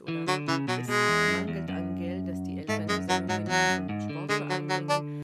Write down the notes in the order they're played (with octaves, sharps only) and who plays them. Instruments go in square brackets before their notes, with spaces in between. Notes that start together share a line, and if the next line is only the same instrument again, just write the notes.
[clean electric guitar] E3
[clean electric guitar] D3 [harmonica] F#3
[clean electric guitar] C#3 [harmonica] E3
[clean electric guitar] B2 [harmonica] F#3
[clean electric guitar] B2 [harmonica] G#3
[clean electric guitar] E2
F#2
E2
F#2
[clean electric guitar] G#2 [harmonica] A3
[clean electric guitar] F#2 [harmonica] G#3
[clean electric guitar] F#2 [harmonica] F#3
[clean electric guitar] G#2 [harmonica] F#3
[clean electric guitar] E2 [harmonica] F#3
[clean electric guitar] F#2
G#2
D3
[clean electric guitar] D3 [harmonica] G#3
[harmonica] F#3
F#3
D4